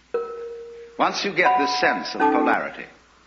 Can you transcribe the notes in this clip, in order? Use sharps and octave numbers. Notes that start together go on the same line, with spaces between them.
A#4
F#5 B5
C#4 D#4 A4 A5 D6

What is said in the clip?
Once you get this sense of polarity,